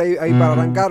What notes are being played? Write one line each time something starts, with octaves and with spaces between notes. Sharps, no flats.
B2